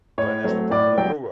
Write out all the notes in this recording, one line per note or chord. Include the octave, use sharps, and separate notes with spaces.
A2 C#5
F#3 A3 C4
A2 D5
F#3 G5